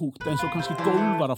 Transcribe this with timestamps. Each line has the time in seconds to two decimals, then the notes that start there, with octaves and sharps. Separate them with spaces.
0.20 A2 B4
0.39 B2 F4
0.58 C3 C5
0.78 E3 D4
0.97 A3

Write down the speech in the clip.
húgt eins og kannski gólvara